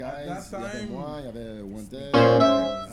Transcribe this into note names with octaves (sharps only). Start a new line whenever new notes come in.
A#2 C#4 C5 C6
E5